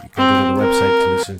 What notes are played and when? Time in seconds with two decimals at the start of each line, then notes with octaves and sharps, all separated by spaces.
0.18 C4
0.60 A#4